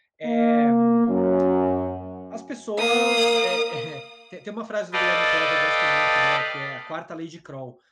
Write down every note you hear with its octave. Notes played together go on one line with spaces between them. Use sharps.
A#3
F#2
A#3 D#6
A4 B4 D5 D#5 F5 G5